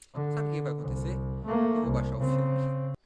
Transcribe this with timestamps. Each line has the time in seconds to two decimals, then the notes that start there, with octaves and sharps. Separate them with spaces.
0.14 D3
0.81 C2
1.45 A3 A#3
1.86 C2
2.18 C#3 C4